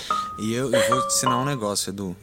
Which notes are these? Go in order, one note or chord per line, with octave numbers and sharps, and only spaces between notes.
D#6
C#5
D6
C6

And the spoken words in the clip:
E eu, eu vou te ensinar um negócio, Edu.